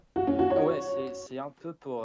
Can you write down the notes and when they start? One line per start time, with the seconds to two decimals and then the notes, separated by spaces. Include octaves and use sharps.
0.16 F#4
0.27 C#4
0.39 F#4
0.50 C#5